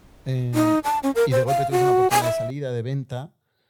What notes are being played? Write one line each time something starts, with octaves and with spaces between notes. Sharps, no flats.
D#4
A5
C#4
A#4
C5
F5
F#4
G#5
E5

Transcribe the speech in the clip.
em, y de golpe tuviste una oportunidad de salida, de venta,